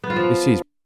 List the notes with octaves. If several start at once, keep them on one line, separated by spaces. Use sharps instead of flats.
B3
F4
F3